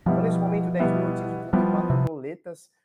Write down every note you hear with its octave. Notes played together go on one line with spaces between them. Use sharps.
B2 F3 G3 B3 E4
B2 G3 B3 E4
F3 G3 B3 E4
C3